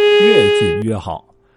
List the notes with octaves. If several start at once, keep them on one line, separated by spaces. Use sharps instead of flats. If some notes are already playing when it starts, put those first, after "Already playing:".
Already playing: G#4